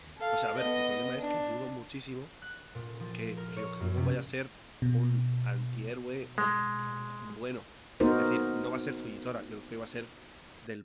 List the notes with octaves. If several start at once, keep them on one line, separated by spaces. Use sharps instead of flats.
A4 F5
B3 D#5
D4
F#6
A#2
F3
A#4
C#5
F#2
C3
B2
G#3
A#3 B3 D#4 F#4 A#4 C5